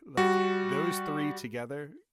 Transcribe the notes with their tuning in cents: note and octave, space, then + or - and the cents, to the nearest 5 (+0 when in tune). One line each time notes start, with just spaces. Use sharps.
G3 -10 F#4 +0